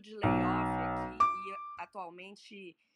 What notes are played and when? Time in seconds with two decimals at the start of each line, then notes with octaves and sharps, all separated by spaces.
0.23 B1
1.20 D6